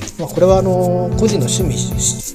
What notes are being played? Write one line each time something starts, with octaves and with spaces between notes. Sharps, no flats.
A#1 B2 F#3 A3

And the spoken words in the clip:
まあ、これはあの個人の趣味